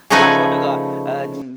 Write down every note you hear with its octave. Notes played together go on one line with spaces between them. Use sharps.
C#3 F3 A3 D#4 B4 G#5